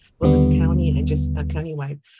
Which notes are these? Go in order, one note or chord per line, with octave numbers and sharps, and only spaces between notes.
D#2 D3 G3 B3